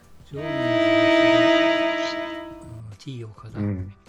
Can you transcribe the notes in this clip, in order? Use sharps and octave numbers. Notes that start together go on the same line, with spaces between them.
D#4 E4